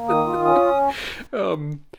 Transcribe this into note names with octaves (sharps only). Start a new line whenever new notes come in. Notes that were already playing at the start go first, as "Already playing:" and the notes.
Already playing: A#3
D#3 D#6
F4
C#4 D#6